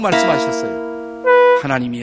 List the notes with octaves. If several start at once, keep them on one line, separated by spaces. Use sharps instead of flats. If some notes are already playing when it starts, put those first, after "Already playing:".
A#3 E4
B4